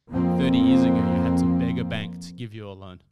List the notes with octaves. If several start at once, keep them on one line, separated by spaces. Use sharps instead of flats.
F2 F3 A#3 C4